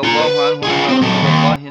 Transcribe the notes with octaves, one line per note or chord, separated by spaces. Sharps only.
F4 A#5
B4
F4 G#4
C4
F#3 A4
D#2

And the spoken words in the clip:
الله عنه ان رسول الله